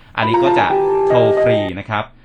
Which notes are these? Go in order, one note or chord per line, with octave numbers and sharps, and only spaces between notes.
B5
F4 A#5
A5
G#5
G4 G5
D#5
D#5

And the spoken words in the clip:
อันนี้ก็จะโทรฟรีนะครับ